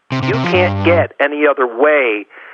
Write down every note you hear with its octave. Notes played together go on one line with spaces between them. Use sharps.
C3
C3
C3
F3
G2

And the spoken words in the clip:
you can't get any other way